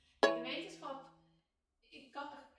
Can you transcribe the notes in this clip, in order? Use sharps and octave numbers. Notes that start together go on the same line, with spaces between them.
E3 C#5